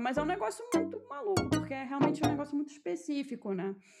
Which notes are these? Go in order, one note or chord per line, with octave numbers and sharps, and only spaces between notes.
A1
G2 E4 C6
A#1 F2 G#2 C#6 F6 C#7
A#1 D#4 F#6 B6
D3 F3 G3 A#3 D#4
D#2 A#2 B3 G#4 F5 A#6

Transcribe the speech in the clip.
Mas é um negócio muito maluco, porque é realmente um negócio muito específico, né?